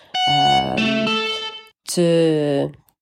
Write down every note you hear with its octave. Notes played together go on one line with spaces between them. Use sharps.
F#5
A3
A4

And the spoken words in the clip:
um, te